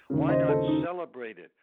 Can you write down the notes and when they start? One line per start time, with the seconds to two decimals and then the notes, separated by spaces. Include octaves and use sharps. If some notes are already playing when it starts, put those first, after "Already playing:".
0.10 D#2 C#3
0.29 C5 D#5
0.49 A4 C5
0.68 D#4